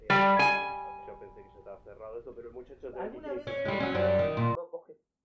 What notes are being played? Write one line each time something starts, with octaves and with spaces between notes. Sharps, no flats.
G3
G#5
C#4
G3 G#3
F#3 C#4
F#2 F#3 G3
D#3
A#2